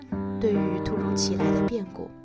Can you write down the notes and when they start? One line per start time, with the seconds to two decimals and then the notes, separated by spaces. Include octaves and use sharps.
0.12 G2
0.54 D#3 G3
0.97 G2
1.40 D#3 G3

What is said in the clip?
对于突如其来的变故，